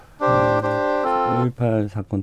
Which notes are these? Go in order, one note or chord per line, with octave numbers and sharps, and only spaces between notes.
D4 G4 C5
D4 G4 C5
C4 F4 A4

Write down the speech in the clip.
어, 5.18 사건